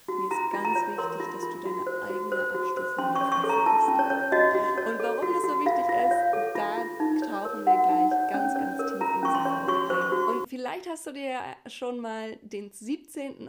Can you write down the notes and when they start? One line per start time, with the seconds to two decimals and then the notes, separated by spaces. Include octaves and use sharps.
0.08 F#4
0.31 F4 A#5
0.54 F4
0.65 A#5
0.76 C#5
0.98 A#4 C6
1.20 F4
1.43 F4
1.65 F#4
1.87 C5
2.10 F#4
2.32 C5
2.54 F#4
2.77 C5
2.98 C#4 C6
3.15 C#6
3.21 C#5
3.32 C#6
3.44 A4
3.49 A#5
3.66 F4 A5
3.88 C#4
3.99 C#5
4.10 C#5
4.32 F#4 D#5
4.55 F#4
4.78 C#5
5.00 A4
5.22 F#4
5.44 F#4
5.66 F4 F5
5.89 F4
6.00 F5
6.11 C#5
6.33 A4
6.55 F4
6.78 F4
7.00 D#4
7.22 C#5
7.45 A#4
7.67 F#4 F#5
7.89 D#4
8.11 C#5
8.34 C#4
8.56 C#5
8.79 A#4
9.01 F4 A#5
9.23 C#4 C#6
9.35 C6
9.45 C#5
9.68 F#4 C#6
9.90 C5
10.01 C#6
10.12 F#4